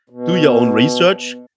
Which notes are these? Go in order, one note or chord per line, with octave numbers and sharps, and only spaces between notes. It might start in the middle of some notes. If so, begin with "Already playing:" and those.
B2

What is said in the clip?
do your own research,